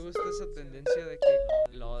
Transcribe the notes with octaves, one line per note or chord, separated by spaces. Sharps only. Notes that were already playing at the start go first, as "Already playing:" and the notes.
G#4
B4
C#5
D#5